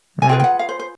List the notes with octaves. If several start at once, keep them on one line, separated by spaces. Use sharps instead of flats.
G#5
F4 G#4 B4 G5
G5
F#5
F5
C5
C5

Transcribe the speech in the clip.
Mm.